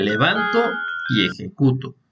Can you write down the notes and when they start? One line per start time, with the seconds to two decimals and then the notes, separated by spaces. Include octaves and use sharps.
0.09 F#6
0.35 G#4 F6
0.88 F#6
1.06 G6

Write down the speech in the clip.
levanto y ejecuto.